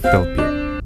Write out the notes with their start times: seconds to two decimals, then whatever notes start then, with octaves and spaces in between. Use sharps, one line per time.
0.04 C4 F5
0.38 D4 D#5